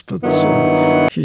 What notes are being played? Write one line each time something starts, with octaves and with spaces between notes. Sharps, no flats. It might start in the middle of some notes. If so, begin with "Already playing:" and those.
G2 D#3 F#3 B3 E4